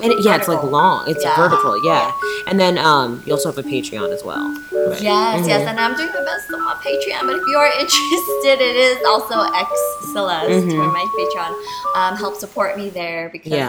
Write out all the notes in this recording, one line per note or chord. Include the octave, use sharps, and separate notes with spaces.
G#4 E6
C#5
E4 F#6
A4 D5
G#4 D6
D5 C#6
G#4 F#6
C#5
E4
G#4 C#5
D4
G#4 D5
D4 F#6
F#4 A4 D5
F#4
B4 D5
G#4 F#6
F#6
C#5 F#6
G#6
E4 F#6
E6
F#6
G#4 C#5
F#4 E6
F#6
E6
B4 D5
D4 C#6
G#4 C#5
E4
A4 D5
E4 D6
B4 D5
D4
A4 C#5
E4 C#6
A4 D5
G#4
B5
C#5 D6
F#6
G#4
D5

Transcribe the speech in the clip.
And it- yeah, it's like long. It's Yeah, vertical, yeah. yeah. And then um, you also have a Patreon as well. Right. Yes, yes, Mhm. and I'm doing my best on my Patreon. But if you are interested, it is also X Celeste Mhm. for my Patreon. Um, help support me there because Yeah.